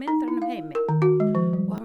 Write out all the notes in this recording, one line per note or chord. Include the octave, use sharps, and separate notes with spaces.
D#4
E4
F5
A#4
D#3
F#4
G#3
F3
G3